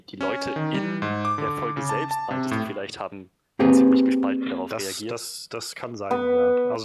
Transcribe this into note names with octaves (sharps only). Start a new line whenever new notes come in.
C#4
D#3
G3
G#2
D6
D3
C#3
A5
A5
C3
A2
A#3 C4 G4 G#4 B4
B3